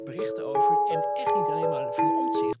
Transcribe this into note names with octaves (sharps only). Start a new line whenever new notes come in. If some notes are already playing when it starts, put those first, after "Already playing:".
Already playing: E4 A4 C#5
A4 C#5
G#4 G#5
B4 D5
G#4 A5
B4 D5
E4 A5
G#4